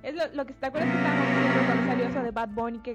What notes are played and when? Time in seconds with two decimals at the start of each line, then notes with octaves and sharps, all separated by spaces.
0.76 C3 F#3 A#3 B3 C#4